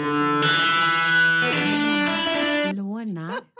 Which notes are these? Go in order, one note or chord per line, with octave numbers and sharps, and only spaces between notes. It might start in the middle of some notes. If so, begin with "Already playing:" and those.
Already playing: D3
E3
B3
D4
E4
E4
D4